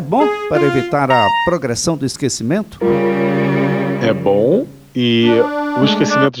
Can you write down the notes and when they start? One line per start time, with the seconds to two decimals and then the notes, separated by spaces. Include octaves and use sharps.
0.20 G#4
0.55 F4
1.11 A#5
2.81 C#3 G3 F4 A#4
5.23 D4
5.81 G#3 A3
6.10 D4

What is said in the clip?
bom para evitar a progressão do esquecimento? É bom e o esquecimento